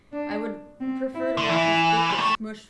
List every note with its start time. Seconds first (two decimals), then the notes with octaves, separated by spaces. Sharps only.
0.12 D4
0.80 C4
1.15 E4
1.37 D3
1.49 E3 E4
2.10 G3
2.18 A3